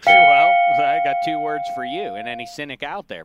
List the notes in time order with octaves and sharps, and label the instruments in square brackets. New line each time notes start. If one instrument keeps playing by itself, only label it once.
[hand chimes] F5 [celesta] G5 C#7 G7